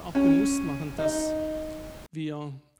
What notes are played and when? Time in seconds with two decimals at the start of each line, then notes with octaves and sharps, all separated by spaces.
0.15 C#4
0.98 D#4